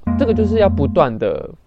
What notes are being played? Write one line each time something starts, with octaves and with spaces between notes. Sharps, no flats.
F2 G#3 A#3
F2
F2